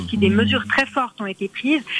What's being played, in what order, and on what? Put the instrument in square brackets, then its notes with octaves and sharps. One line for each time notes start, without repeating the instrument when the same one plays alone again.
[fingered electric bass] G2 G#3